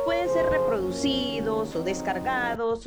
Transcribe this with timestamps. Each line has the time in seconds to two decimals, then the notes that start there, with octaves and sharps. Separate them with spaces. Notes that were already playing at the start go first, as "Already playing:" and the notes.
Already playing: A#4 C#5
0.23 F#1 F2 C#3 F3 G#4 C5
0.73 F#2 F3 A#3 C#4
1.23 D#2 C#3 F#3 A#3
1.72 F2 C#3 F#3 C4 D#4
2.22 F#1 F#2 F3 G#3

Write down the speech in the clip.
pueden ser reproducidos o descargados